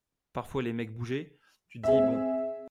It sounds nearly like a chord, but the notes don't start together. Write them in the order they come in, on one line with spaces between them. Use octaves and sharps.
E5 G#4 C4